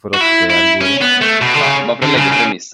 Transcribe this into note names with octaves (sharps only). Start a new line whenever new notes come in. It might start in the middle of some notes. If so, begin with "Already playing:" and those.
F#4
E4
E4
C#4
B3
A3
B2
D3
C#3
D3
C#3
C#3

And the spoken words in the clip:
for at det er en god idé? Ja, bare for å legge premiss